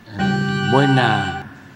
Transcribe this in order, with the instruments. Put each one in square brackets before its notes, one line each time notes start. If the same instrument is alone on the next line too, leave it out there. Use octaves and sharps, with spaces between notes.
[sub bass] C#3 [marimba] G3 [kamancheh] G4 [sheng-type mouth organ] G5 F#6